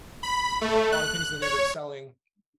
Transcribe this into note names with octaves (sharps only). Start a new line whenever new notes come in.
B5
A3
F#6
C#5